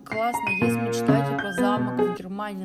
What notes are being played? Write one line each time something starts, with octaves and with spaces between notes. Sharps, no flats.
C7
A#5
D#7
A#2
C#3
G6
B3
B2
G#4